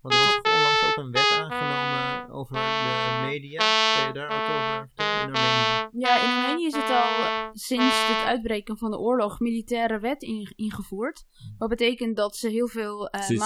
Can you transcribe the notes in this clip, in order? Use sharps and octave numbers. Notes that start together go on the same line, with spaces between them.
G#4
A4
G#4
B3
A3
A3
A3
G#3
A3
B3
A3
A3